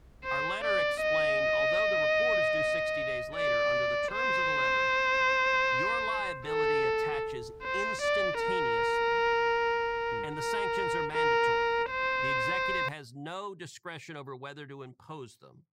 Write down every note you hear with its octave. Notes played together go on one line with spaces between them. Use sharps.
C5
D5
D#5
D5
C5
A4
C5
D5
A#4
A#4
A#4
C5